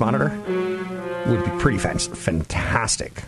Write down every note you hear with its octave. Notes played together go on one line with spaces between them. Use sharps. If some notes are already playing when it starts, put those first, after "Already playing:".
Already playing: G#3
F#3
F3